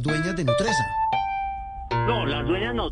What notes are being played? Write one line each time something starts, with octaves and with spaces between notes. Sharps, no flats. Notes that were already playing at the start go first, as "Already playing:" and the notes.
E4
D5
A5
G5
A#2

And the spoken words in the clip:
dueñas de Nutresa. No, las dueñas no